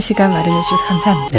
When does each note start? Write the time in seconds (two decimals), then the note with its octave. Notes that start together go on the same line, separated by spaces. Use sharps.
0.13 G#4 A#5
0.30 B5
0.49 C6
0.66 G#4 C#6
0.84 C6
1.02 B5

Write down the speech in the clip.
시간 마련해 주셔서 감사합니다.